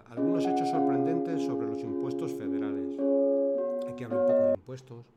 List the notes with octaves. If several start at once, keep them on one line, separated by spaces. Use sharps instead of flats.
C#4 F4 G#4 D#5
F#5
C#4 F4 G#4 F5
C#4 F4 G#4
C#4 F4 G#4
C#4 F4 G#4
C#4 F4 G#4 C#5
B3 F#4
B3 F#4 C#5
D#5